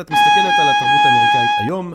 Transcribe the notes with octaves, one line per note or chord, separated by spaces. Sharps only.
G#5
G#5
G#5